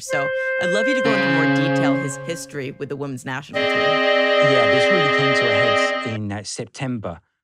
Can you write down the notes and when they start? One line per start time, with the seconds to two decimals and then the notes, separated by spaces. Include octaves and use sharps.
0.09 C5
1.05 C#3
3.54 C4 G#4 D5 D#5